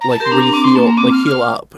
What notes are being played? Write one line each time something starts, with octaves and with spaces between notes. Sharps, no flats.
A#5
A5
G4 A#4
C6
D4 A#5
D4
C4 D6
C6
A#3 A5
A#5
C4 D6
F6
F6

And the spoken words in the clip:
like re-heal like heal up